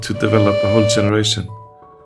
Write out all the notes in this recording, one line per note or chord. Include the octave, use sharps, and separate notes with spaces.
D5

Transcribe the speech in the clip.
to develop a whole generation